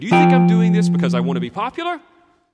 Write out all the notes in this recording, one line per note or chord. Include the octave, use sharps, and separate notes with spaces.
F3 F4 G5